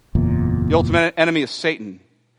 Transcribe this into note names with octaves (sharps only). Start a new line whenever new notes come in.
F#1 E2 A#2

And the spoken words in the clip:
The ultimate enemy is Satan.